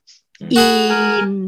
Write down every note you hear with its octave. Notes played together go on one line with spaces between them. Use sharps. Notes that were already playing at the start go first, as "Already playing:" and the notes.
F#4 G#4 B5
A#4 G#5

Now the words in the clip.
y